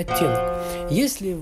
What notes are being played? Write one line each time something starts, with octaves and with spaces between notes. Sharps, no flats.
F3 F#4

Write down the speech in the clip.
оттенок. Если